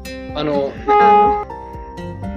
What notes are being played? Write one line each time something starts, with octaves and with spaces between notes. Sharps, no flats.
G#4